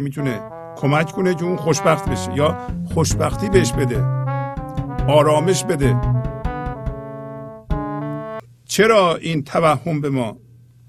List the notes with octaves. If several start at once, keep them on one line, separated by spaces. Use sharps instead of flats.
A3
E3
G3
G3
G#3
G3
F#2 F#3
B3
F2
F#2
G#2
A2 C#4
A#2
B2
C3 D4
C#4
D3 C4
C#3
B3
C3
F#3
B2 G#3
B2
A3
C#3
D3 B3
C#3
A3
C#3
D3 G#3
A3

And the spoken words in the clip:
می‌تونه کمک کنه که اون خوشبخت بشه یا خوشبختی بهش بده آرامش بده. چرا این توهم به ما